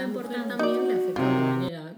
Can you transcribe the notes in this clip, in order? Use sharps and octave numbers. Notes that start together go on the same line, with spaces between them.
C#4
D#4 F#4 D5
C3 D#3 F#3 F4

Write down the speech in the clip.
Muy importante. también le afecta de una manera.